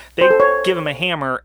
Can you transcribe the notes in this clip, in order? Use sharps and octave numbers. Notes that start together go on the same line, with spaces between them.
C5
A4
C#5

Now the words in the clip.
they give him a hammer,